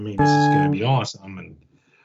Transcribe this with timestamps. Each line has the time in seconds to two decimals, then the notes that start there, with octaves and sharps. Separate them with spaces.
0.19 D3 G#5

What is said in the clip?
mean? This is gonna be awesome, and,